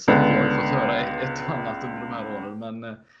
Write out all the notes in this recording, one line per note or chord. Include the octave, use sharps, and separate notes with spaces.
C#2 D3 B3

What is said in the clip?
Så att jag har ju fått höra ett och annat under de här åren. Men eh,